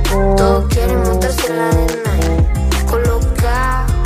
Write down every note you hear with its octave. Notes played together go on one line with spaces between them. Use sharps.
G3
F#3
E3
E3